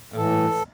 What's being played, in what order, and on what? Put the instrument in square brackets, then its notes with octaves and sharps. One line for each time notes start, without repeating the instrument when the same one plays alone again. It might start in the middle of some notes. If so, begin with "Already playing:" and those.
[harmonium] A2 E3 A4